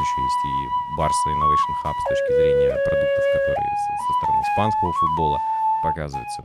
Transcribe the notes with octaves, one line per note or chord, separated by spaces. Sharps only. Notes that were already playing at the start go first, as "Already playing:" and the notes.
Already playing: B5
B5
C#6
B5
B5
C#5
B4
D#5
C#5
G#5
B5
B5
A5
G#5
A5
B5
C#6
B5
A5
G#5